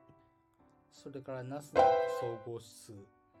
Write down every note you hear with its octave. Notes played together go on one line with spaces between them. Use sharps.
B4 C5 E5 G5